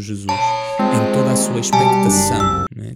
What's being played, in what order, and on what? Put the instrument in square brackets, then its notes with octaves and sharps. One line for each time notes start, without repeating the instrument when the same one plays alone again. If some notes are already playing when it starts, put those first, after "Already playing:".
[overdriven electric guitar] C#5 B5 [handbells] A5
[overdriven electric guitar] G3 F4 [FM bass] G#3 [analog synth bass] C4
[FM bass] B2 [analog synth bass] G3 [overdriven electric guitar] G4 [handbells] G#5 A5
[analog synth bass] F#1 [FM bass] D4
[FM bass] C2 [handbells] E6